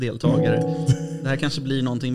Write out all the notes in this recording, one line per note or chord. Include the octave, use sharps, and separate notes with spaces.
D#3 E3 B3 C#4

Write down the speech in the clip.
deltagare. Det här kanske blir någonting